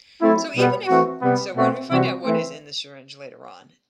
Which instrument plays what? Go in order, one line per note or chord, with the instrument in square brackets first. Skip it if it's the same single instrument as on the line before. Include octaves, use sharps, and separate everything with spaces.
[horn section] F#3 A3 C4 E4
B2 G3 B3
E3 A3 C4 F#4
C3 G3 B3
B2 A3 C4 F#4
C3 E3 G3 C4 F#4
E3 A3 C4